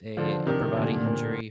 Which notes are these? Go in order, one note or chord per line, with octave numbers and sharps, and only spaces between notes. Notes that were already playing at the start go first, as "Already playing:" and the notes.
D3 F3
C3 D#3
A#2 D3
A#2